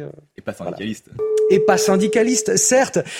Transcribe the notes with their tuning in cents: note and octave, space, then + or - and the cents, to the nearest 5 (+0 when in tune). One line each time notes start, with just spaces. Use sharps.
A4 -35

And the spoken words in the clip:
Euh, et pas syndicaliste et pas syndicaliste, certes,